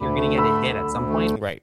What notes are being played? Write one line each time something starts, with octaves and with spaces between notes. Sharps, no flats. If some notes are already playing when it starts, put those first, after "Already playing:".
Already playing: D2 B5 D6
A3
D3 B5 E6
D2
D2
A3